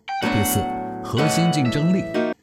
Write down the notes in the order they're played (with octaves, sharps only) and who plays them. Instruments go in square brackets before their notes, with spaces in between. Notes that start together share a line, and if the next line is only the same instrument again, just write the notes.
[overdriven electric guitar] G5
[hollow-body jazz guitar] A2 F#3 B3 D4 [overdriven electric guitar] F#5
[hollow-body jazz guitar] A2 E3 G#3 C#4 [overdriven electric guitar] F#5
[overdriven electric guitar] E5
[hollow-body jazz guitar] F3 A#3 D#4 F#4